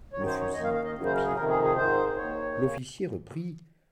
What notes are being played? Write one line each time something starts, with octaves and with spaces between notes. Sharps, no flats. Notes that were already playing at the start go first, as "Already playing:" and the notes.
F#2 D#3 C#5
C5
C#5
D#2 D#3 D#5
F5
F5
D#5
F#2 C#3
C5
A#4
G#4
F2 C3 D#3 A#4
G#4
G#4
G#2 D#3 C5
D#2 D#3 C#5
C#3